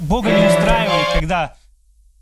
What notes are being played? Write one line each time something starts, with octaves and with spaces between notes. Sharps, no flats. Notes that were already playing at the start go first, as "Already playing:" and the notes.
E3 F3 D4 E4 G4 C#5
C5 D5 F5 G#5 C#6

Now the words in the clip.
Бога не устраивает, когда